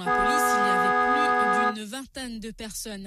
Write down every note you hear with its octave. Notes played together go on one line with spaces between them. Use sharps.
B3 G#4